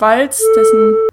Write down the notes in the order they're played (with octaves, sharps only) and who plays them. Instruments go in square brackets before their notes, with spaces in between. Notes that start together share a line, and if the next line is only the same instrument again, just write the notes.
[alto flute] A4